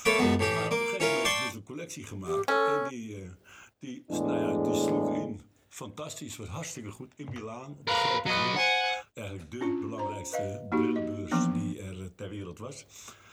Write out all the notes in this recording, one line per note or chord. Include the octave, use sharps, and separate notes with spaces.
A3 A#3 C#5 A5 B5 D6
C#2 F#2 G#3 B3
A2 E3 G4
A#3 D6
C#4 E4 F4 A#4
D5 G5 A5 C6 C#6
G4
C#4 A4
E2 A2 G#3 D4
A#4 B4 F5
F#3 B3 D#5
C5 F#5 G#5
C#4 D4 F4
C5 A#5
B4 D#5 F5
A#3 D#4 F#4 G4
D#5
E3 F3 A#3 B3 D4